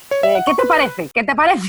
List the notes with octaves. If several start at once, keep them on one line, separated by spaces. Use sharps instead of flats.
C#5
E5
F#5
C#6
B4